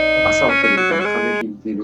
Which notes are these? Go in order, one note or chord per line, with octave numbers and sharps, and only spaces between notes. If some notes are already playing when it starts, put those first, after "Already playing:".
Already playing: D#4
C#4
C#4
F#3
E3
F#3
G#3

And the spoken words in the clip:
朝起きた時多分風邪ひいている。